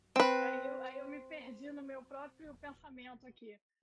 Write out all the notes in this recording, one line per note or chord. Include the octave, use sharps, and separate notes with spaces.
C4 B4